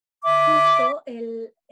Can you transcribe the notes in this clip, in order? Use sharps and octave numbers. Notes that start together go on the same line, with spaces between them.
E5 D6